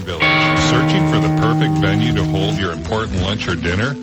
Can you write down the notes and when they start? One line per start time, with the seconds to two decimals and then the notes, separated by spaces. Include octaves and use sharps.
0.22 D#3 C#5